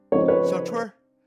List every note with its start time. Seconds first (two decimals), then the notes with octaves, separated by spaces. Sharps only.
0.12 C#3 F3 G#3 C4 D#4 C#5
0.20 C5
0.28 B4 C#5